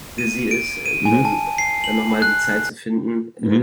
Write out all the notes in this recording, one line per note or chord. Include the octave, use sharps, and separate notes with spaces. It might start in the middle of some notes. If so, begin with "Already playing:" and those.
D#7
D7
D#7
G#5
A5
C7
F#7
F#6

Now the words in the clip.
busy ist, äh, Mhm. dann, dann nochmal die Zeit zu finden, Mhm.